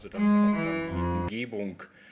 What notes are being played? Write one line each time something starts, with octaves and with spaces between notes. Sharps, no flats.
G#3
E3
F2